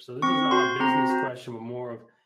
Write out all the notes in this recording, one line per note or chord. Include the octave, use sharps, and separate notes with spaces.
C4 C#6
F#4 C6
C4 A#5
F#4